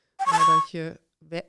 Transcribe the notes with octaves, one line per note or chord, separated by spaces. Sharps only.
G5
C#6
A5
C#6